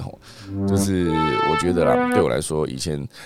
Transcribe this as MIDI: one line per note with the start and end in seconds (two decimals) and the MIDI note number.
0.42 0.83 43
1.02 1.61 69
1.65 2.19 59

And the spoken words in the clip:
吼，就是我觉得啦，对我来说，以前